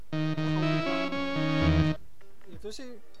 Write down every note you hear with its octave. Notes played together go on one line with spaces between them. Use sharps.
D#3
D#3
E4
C#4
C#4
D#3
E2